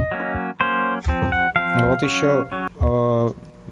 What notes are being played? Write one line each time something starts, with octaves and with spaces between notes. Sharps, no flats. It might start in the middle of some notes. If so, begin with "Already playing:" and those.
Already playing: D#5
F#3 A#3 C#4
F#3 A#3 C#4 C5
F3 C4
F#5
F3 C4 F5
F#3 C#4
F#3 C#4